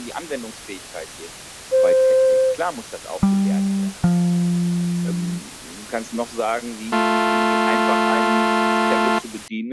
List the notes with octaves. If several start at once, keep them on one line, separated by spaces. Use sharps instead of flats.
C5
G3
F3
A3 F4